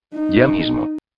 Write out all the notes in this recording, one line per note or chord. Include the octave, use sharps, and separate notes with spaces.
D#4